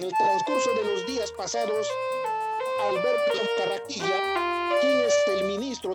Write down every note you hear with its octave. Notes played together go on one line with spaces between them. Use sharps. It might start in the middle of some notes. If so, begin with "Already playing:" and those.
A5
C5
A#4
D5
C5
A4
C5
D5
A#4
G4
F4
D5
D5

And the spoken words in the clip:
el transcurso de los días pasados, Alberto Carraquilla, quien es el ministro